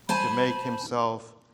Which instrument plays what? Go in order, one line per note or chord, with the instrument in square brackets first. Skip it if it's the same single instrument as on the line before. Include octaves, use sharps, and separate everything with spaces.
[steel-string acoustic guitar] C5 G#5 A5 [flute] B5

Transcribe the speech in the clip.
to make himself